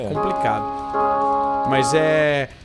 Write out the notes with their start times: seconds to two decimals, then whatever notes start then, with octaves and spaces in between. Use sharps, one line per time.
0.15 G#3 C#4 G#4
0.93 G#3 C#4 G#4
1.72 G#3 C#4 G#4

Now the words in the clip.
complicado. Mas é.